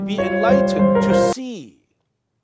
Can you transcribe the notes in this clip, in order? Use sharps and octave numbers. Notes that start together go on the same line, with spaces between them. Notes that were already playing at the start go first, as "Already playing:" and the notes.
Already playing: G3
F4 C#5
G3 C5
G3 C5
A#4
F4 C5